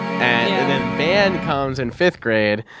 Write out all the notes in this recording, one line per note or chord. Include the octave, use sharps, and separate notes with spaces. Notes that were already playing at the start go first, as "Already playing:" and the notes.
Already playing: C#3 F#3 A3 C#4 A#4